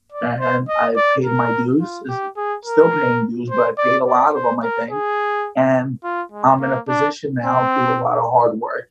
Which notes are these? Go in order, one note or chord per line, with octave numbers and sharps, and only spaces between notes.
D5
C5
D#5
D5
A#4
F4
G4
G#4
A#4
C5
D5
D5
C5
A#4
G#4
F4
G#3
A#3
D4
C4